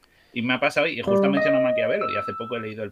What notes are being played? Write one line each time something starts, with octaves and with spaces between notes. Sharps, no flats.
G3
D#5
E6